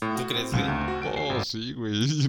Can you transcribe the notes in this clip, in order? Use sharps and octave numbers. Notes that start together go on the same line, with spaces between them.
A2
F#4
C4
C#2
D2
F#4
D7
C7
G#1